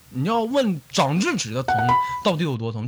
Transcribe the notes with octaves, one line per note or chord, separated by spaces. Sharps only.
F#5
F#5
B5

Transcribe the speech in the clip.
你要问长智齿的疼到底有多疼？